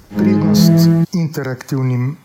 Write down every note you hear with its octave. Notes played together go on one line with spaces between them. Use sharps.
G#2
E3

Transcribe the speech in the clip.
prednost interaktivnim